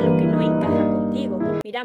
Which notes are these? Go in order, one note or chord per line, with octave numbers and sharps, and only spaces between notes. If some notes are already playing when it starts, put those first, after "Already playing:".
Already playing: G1 G2 E3 G3 A#3 B4
E4
D#4
D#4
G2 G3 A#3 D#4
D#3 G#3 E4